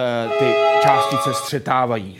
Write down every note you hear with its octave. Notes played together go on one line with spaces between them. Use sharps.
G#4 E5
C#5 D6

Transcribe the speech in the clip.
ty částice střetávají.